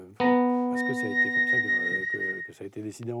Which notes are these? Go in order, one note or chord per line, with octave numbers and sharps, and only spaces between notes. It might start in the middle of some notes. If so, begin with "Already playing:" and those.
B3 A#5
A#6